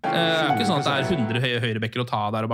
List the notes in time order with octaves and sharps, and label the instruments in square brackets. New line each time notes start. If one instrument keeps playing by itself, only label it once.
[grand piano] C#3 E3 A3 C#4 F4 [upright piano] G5
[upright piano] F#5
[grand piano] A2 F#3 B3 E4 G4